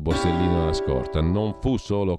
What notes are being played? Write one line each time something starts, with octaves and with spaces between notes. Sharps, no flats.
C#4 D4 E4 G4 B4 C#5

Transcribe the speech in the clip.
Borsellino alla scorta. Non fu solo